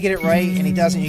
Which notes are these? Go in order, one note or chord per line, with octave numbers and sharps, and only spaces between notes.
F#3 C#7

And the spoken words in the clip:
get it right and he doesn't, you